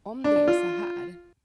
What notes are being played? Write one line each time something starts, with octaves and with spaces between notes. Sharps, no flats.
D4
D4
F4